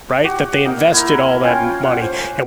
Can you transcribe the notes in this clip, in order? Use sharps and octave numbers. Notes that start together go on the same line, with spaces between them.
F#4 G4
A#3 D#4 F#5
E4 A#4
C#4 F4 F5 G5
F#5
C5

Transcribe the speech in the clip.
right? That they invested all that money, and